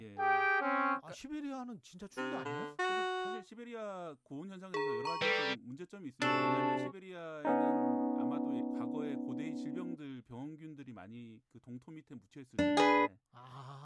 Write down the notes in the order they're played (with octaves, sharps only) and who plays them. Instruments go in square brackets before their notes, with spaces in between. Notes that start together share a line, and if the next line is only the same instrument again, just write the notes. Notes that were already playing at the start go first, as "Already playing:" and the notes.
[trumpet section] G4 G#4 G5
C4 C#4
[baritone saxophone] C3
D3
F#4
[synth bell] G#4 A#5
A#5 C#6
[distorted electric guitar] G3 [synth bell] A4 B4
[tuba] C3 [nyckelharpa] C#4 F#4 [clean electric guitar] D4 [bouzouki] A4
[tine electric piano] B3 C#4 D#4
[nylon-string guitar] D4
[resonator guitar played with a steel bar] G#4 B4